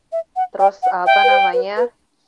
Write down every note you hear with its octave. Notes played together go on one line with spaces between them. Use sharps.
E5
F#5
G5
F#5
E5 G5
B4
C5
B4
B4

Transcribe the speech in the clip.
Terus apa namanya?